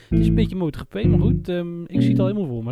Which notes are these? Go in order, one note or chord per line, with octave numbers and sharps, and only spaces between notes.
G#1 G#2 E3 A3
G#1 G2 D3 F3
B2 G3 A#3 C#4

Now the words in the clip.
Het is een beetje MotoGP, maar goed. ehm, ik zie het al helemaal voor me.